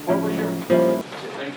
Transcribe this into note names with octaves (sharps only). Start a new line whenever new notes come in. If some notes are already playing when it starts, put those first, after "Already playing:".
Already playing: D3
A2 F3 C#4 E4
A#2 F3 G3 A#3 C#4 E4